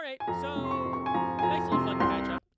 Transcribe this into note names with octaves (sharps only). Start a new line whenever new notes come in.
G#5
F2 A#5
C3
C6
C#6
F2
C#6
G#5
F3 A#5
G#5
F2 A#5
C3 C6
C2 C6